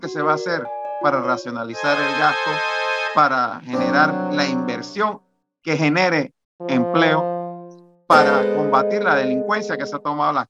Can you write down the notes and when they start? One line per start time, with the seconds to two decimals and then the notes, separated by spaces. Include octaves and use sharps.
0.05 F#4
0.21 A#4
0.36 D5
0.53 D5
0.65 G#5
0.85 D5
1.01 F4
1.24 C#5
1.73 A4 C5 D#5 G#5
3.73 C2 F#3 B3 C4 D4
6.61 F3
8.11 G#3 B3 A4 B4 C5 D#5